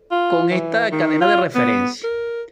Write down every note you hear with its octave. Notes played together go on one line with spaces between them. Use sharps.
F4
E3
D#3
F4
B3
A#4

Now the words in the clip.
con esta cadena de referencia.